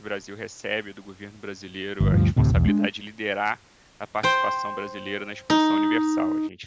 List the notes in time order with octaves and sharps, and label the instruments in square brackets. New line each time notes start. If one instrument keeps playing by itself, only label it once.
[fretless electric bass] G1
D2 G2 F3
D2 A2 C3
B1 E2
G#3 D4
[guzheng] C5 G5
D#4